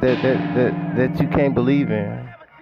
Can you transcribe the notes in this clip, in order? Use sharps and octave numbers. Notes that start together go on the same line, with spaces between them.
D#3 F3 D4 F4 F#4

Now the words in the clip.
that that that, that you can't believe in?